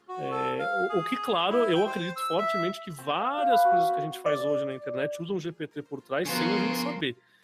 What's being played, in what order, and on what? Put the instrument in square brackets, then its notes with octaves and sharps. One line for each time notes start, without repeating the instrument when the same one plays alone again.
[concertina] F#4
A4
F5
G#4
E4
G5
C5
E6
E5
[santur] C4
F5
G4
B4
F#4
C4
[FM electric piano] D5
[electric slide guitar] D3 B3 [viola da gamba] F3 F#4 A#4 [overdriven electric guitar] C#4 G#4 [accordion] C6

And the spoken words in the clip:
É, o, o, que, claro, eu acredito fortemente que várias coisas que a gente faz hoje na internet usam GPT por trás sem a gente saber.